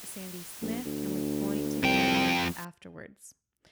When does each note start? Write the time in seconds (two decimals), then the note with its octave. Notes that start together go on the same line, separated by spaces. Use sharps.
0.61 A#1
0.85 D2
1.83 C2 F2 G5